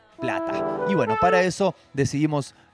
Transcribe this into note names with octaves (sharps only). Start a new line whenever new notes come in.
E4
E2 D3 G3
B4
A4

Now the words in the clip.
plata. Y bueno, para eso decidimos